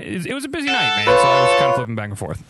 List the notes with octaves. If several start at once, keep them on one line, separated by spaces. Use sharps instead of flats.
A4 F#5
F4 B4 C#5